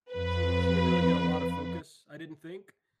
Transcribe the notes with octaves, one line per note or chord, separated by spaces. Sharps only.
F2 B4